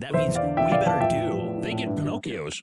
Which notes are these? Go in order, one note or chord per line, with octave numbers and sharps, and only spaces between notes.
E2 C5 E5
E2
D5 F5
D3
F3 E5 G5
E2 D5 F5
E2 F5 A5
F3 E5 G5
A2
F3
A2
F3
A2
G2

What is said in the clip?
That means we better do. They get Pinocchios.